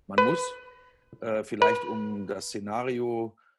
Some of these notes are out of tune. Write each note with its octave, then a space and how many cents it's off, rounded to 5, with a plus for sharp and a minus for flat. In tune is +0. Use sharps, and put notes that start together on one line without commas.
B4 +20
B4 -35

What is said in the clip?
Man muss äh, vielleicht, um das Szenario